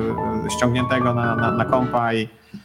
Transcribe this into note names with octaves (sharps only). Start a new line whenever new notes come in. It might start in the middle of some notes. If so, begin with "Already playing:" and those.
Already playing: E1 C#4
E2 B5
A5
G#3
B5
G#3
G#1 C#6
C#6
F#3 D6
C#3 F#6
F#6
F#3 E6
D2